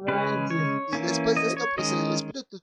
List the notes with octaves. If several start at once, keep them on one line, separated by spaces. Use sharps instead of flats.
C#3 G#3 C#4 B4
C#5
E3 A#3 C#4
D#5
C#5
D#3 G#3 C#4 D#5